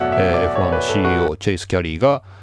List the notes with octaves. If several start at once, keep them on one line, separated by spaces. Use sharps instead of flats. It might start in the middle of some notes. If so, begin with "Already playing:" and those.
Already playing: E2 B2 F#3 A3 D5 E5 F#5
E5
D5
C#5
B4
A4
F#4